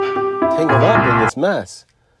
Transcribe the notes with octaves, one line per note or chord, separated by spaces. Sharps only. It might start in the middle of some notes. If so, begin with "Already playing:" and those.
Already playing: G4
G4
E4
A#2
C2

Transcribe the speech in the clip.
tangled up in this mess?